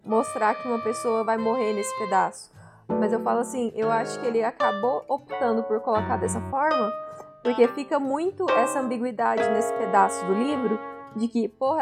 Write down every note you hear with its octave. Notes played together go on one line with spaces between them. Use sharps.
D#5 D6
C5 C6
F#3 A3 B4 D5
G#2 D#3 G#3 A3 F#4 C#5 F6
D5
A4 C#5 F#5 B5
F#2 G3 E4 A#5 F#6 A6
F#2
D#5
A3
G3
C#4 D#4 G4 C5
C#4 G#4 A#4 E5 F5